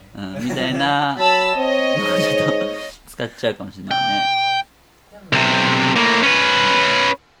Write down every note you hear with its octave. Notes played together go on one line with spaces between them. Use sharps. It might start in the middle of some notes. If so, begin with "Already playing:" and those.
F#3 A5 B5 E6
C4 C#5 D#5
G#2
G5
B1 C3
A2 A#3
C#4 B4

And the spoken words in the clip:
うね、ん、みたいなのをちょっと使っちゃうかもしれないね。でもそうねうんなん。か、